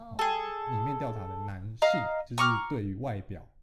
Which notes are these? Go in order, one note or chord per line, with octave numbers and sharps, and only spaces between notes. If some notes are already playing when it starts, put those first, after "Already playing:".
G#4 A4
D#5 F5 A#5 F6
A#5 C#6 D6 F6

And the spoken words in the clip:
哦。里面调查的男性就是对于外表